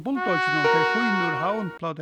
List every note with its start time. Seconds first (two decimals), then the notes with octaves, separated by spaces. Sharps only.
0.17 F#4
0.64 A#4